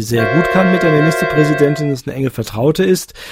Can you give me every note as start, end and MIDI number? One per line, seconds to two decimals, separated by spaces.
0.18 1.92 65
0.18 1.92 66
0.18 1.92 70
0.18 1.92 72
0.18 1.92 73
0.18 1.92 76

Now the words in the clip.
sehr gut kann mit der Ministerpräsidentin, dass eine enge Vertraute ist.